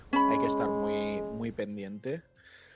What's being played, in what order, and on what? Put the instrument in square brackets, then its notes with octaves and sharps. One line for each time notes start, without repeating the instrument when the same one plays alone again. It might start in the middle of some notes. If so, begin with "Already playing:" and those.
[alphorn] G#3 [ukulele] C#4 B5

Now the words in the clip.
hay que estar muy, muy pendiente.